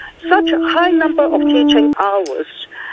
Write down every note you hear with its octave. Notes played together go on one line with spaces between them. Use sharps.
E4
D4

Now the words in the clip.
such a high number of teaching hours